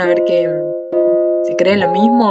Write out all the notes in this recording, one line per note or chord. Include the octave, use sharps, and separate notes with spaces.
F4 C5 D#5
F4 C5 D#5
G#4 C#5 G#5